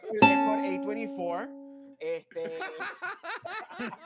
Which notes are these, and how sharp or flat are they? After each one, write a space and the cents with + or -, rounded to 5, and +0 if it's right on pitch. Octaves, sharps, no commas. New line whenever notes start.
C#4 +0 A5 +0